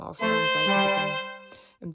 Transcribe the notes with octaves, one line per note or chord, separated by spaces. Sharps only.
A3 C5
G3